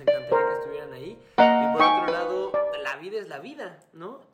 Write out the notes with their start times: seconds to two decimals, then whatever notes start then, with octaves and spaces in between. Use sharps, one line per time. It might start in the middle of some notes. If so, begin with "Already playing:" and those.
0.07 D5
0.32 A#4 C5
1.38 A#3 D#5 F#5 A#5
1.79 D#4 G5 G#5 C#6
2.08 B4
2.54 D5